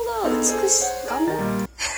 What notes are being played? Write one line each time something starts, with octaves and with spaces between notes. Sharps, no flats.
B3 D4 D#4 F4 G#4 A4
G#4 A4 C5 D5
C5 C#5 F#5
G#4 D5 A#5
D#3 D#5 A#5 A6
A#2 G3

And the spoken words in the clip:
が美し顔面？